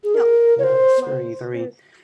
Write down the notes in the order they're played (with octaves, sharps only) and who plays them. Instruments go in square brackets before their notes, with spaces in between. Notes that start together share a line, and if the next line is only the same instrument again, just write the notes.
[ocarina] G#4
A#4
C#5
C5